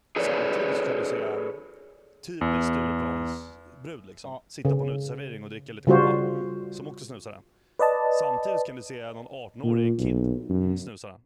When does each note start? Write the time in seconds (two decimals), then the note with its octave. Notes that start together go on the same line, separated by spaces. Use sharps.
0.16 G#4 A4 B4 C#5 D5
2.41 E2
4.65 C#3
5.87 C#3 G3 F4 F#4 C5
7.79 B4 D5 D#5 A5
9.64 A#2
9.99 B1
10.49 F#2